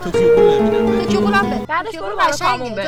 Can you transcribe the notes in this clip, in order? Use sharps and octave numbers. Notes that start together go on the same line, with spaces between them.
A#4
G#4
A3
A#4
G4
G#3
B4
B3